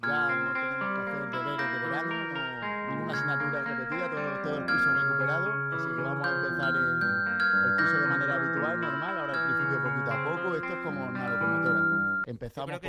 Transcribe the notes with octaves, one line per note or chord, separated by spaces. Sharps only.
A#2 F6 G#6
C4
C4
G3
A#3
E4
A#3 G6 A#6
E3
A#4
A#4
G#3
A#2
C#3 F6 G#6
A#3
A#3
C4
G3
F2
A#3 F6 G#6
C#3
C#3
C#3
E3
C#3
F3 G6
E2
F6
E2
G2 G6
A#3
F6 G#6
G2
E3 G6 A#6
C3
E3
A#2
E4
E4
E3 F6 G#6
C#3
C#3
C4
F3
C4
G2
G3
F6
E3
G2 F6
G2